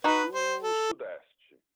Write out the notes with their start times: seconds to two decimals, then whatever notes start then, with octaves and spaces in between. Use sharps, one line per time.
0.04 D#4 F#4 B4
0.34 C5
0.62 A4